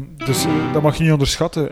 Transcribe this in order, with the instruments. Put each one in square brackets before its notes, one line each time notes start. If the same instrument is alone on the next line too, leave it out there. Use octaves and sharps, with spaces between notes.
[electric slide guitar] E4
[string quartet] F#2 E3 G3 D#4 G4 [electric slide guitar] F#3 F#4
[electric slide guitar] C3 C4
B2 B3